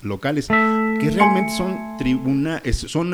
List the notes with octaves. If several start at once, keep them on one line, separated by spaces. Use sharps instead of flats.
A3 E5
G#5 C6 C#7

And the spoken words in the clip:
locales, que realmente son tribuna, son